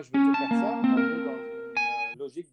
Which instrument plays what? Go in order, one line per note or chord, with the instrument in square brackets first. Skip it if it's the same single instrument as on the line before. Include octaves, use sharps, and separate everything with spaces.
[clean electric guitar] C#4
A5
A#3
C4
A#4
G#5